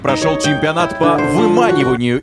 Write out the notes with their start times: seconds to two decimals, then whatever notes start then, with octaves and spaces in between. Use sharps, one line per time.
0.09 D#4
0.22 C#5
0.44 G5
0.80 E4
1.03 D3
1.18 C5
1.38 F3
1.69 F#4
1.80 F#4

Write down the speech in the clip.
прошел чемпионат по выманиванию